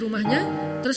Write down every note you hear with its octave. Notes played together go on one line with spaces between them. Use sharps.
G2 D#3 G#5